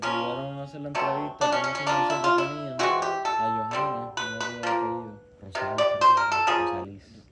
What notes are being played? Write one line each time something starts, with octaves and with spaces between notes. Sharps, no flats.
F3 A#3 C#4
B2 F#3 A3 C4
D4
C#4
C#4
C#4
F3 A#3 D4
E4
F4
E4
E3 G#3 C4 F#4
G4
A4
D3 G3 C4
B4
B4
F3 A#3
C3 D#3
D5
C5
A#4
A4
C#3 F3 A#3 G#4